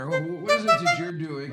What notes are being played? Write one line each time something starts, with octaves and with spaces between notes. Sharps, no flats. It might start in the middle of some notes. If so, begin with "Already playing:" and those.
C5
D5
E5
F5